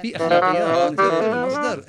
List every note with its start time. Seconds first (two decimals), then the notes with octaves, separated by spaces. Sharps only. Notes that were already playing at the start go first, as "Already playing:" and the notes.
0.19 E3
0.30 F3
0.41 F#3
0.53 F3
0.64 E3
0.76 F3
0.98 G3
1.10 E3
1.21 A3
1.32 B3
1.44 C4
1.55 D4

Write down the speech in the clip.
في أخلاقيات. تذكر المصدر.